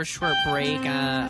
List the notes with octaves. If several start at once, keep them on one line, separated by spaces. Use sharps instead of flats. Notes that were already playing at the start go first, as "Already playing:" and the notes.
G5
C4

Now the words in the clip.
a short break uh,